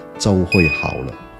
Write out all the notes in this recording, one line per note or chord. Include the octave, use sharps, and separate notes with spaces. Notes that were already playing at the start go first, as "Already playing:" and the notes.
D#7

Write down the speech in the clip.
就会好了。”